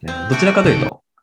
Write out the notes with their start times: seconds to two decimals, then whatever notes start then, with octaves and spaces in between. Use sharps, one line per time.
0.08 C4
0.32 A3 F#4 D5
0.64 C3 D#3 G5 A5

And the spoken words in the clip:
どちらかというと、